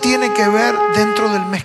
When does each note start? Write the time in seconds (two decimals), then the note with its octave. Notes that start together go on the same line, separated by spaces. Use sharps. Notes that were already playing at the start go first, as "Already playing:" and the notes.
Already playing: G#4
0.79 G#4